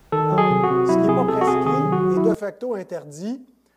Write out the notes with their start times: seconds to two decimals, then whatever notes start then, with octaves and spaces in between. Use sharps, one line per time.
0.12 D#3 A4
0.32 F#3
0.38 G#4
0.50 C3
0.64 F#4
0.71 C3
0.89 F#3 E4
1.08 C3 G#4
1.28 C3 A4
1.41 F#4
1.47 C3 G#4
1.66 D#3 G#4
1.85 F#3
1.92 F#4
2.05 F#3
2.17 E4